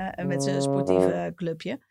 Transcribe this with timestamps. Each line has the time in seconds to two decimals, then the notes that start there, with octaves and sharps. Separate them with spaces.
0.21 C#3
0.85 F#2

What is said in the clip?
met zijn sportieve clubje.